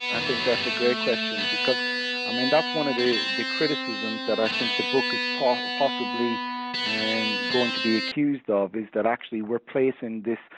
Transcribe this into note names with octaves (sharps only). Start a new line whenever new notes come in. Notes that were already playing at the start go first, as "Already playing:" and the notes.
Already playing: B3
D#3
E3
F#3
G3
A3
B3
C4
B3
C4
B3
A3
B3
B3
A3
B3
C4